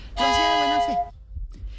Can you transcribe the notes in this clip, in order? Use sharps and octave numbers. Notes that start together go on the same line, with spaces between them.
G#4 F5 B5